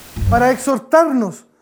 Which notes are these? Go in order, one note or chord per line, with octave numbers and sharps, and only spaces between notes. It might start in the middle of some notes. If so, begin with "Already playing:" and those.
A2
G2
F#2
G2
D3